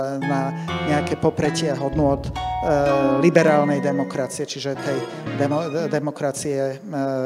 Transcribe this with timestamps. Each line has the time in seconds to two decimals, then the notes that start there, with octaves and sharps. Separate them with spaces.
0.22 E3 A4 G#5
0.68 F2 C4 F#4 D6
1.44 E3 E4 F#4
1.93 A#1 D#2
2.36 F#5 A#5 C#6
2.86 C#4 D#4 C#6
3.39 F#3 G#3 B4 B5 A#6 C7
4.74 B2 F#3 E4 F4 A#4 G#6
5.10 D#3 A3
5.26 A#2 G#3 C#4 D#4 F4
5.51 D#6
5.79 G#3